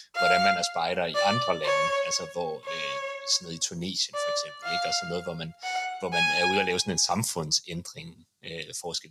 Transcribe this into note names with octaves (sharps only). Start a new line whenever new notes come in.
F5
D5
C#5
C#5
D5
F5
F#5
G#5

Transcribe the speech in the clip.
hvordan man er spejder i andre lande, altså hvor øh, sådan noget i Tunesien for eksempel, ikke? og sådan noget, hvor man, hvor man er ude og lave sådan en samfundsændring øh, forskel.